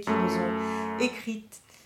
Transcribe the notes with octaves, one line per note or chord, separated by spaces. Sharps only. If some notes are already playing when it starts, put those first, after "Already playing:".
F#2 A3